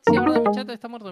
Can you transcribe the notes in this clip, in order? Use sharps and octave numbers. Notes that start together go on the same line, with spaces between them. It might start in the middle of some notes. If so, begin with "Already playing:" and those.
F#2 D#3 A#3 A#4 A#5
F#4 F#5
D#4 D#5
A#3 A#4
G#3 G#4